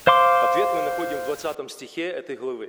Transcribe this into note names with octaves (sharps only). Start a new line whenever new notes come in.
C5 F5 C6 D6